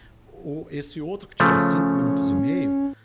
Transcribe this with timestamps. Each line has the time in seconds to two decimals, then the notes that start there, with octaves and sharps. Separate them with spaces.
1.40 C#3 F3 A3 C#4